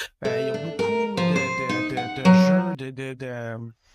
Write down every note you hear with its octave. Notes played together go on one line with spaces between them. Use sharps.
A3
D4
A#4
F3
C5
D#4
F#5
F#3